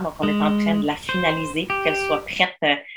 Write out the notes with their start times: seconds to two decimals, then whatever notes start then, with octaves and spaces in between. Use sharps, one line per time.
0.23 G#3
1.09 C5
1.70 G4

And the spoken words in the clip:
Donc, on est en train de la finaliser pour qu'elle soit prête euh,